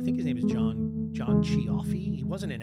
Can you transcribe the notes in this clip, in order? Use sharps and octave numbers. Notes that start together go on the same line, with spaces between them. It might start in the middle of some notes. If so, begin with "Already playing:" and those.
Already playing: F#2 E3 B3
G#3
E2 D#3 A3
E2 C#3 E3 G#3